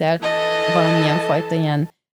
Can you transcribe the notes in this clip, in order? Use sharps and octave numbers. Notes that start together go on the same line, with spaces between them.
E3 A4 D#5 A5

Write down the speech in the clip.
el valamilyen fajta ilyen